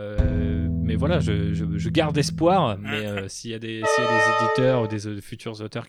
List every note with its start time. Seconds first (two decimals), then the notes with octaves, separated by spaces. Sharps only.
0.18 E2 G#2
3.84 A4 D5 D#5